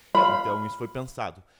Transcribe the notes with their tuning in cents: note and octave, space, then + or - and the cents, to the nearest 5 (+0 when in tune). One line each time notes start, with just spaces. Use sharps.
F5 +0 B5 +0